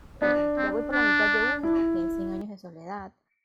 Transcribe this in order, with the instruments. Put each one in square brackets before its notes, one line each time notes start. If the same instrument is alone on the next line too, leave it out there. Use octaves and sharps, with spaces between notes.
[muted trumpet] B3 [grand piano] D4
[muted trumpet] C4
D4
[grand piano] E4